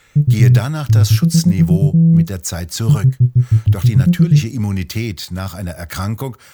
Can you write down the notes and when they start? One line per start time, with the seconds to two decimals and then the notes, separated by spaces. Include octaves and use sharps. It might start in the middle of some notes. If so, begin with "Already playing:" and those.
0.16 D3
0.27 B2
0.39 B2
0.89 A2
0.98 G#2
1.10 A2
1.22 E3
1.34 E3
1.45 F3
1.58 E3
1.70 E3
1.81 D3
1.93 E3
2.88 D3
3.04 C3
3.20 B2
3.35 B2
3.51 A2
3.67 G#2
3.84 B2
3.95 C3
4.06 F3
4.19 E3
4.31 D3